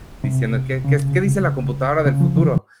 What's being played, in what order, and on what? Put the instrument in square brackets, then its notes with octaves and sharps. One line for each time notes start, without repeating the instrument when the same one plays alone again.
[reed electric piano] C3
C#3
C#3
F3
E3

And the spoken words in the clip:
diciendo, ¿qué, qué, qué dice la computadora del futuro?